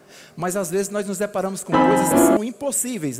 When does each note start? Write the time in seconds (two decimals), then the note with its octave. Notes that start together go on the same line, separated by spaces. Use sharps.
1.72 F2 D#3 C5 G#5 B5 E6
2.11 B3 C#4 D4 E4 F4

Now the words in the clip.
Mas às vezes nós nos deparamos com coisas que são impossíveis.